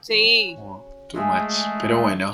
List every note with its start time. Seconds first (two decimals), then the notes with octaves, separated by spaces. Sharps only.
0.10 C#4 F#4
1.14 C#3 G#3 A3 F4 G#4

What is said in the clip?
Sí. Como too much. Pero bueno.